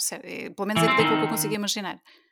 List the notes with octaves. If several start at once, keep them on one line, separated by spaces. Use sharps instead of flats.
E3
C4
D#3